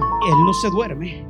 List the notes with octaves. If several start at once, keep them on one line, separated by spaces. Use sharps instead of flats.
C#6
A#5
C#6
B5
C6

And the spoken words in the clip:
Él no se duerme.